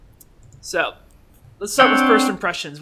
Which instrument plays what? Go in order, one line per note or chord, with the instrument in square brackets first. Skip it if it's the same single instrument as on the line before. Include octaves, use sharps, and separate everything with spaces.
[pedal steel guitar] C4 D4 C#5 F#5 G5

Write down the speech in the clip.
So, let's start with first impressions.